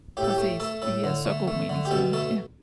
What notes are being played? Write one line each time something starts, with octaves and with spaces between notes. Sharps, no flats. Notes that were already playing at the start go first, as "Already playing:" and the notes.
A2 G4
A4
G4
A3
A3 A4
A2 A4
D3
A3
A3
D3
G4
B2 A4
A3 A4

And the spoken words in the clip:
præcis. Det giver så god mening, Simone. Ja.